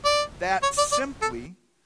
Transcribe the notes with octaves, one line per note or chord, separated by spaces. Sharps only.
D5
C#5
D5
D5
A4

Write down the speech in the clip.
that simply,